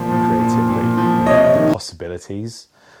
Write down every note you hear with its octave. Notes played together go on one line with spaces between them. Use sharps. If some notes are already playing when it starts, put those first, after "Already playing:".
Already playing: A#2 F3
F3
A#2
A#2
F3
C3 C#5 D#5
D#3